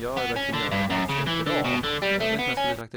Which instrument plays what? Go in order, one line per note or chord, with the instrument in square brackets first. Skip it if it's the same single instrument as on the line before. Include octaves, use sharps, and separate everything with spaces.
[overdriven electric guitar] B3
C#4
D3
G2
F#2
C#3
E3
D3
B2
D3
G3
A3
B3
C#4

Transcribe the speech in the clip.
gör verkar de göra ganska bra. Jag vet inte om jag ska betrakta